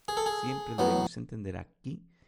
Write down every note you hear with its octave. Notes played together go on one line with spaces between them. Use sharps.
G#4
A4
G#4
A2 F#3 B3